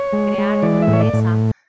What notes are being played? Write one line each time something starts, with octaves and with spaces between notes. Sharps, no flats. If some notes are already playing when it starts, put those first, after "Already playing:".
Already playing: C#5
G#3
G#3
E3 D5
E5
A2
C#5
D5
A2